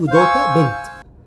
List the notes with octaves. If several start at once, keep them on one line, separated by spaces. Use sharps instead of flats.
C5 F5 G#5 C#6 E6